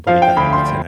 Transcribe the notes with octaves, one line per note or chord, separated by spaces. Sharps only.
F3 F5
G5
D2 B5
C6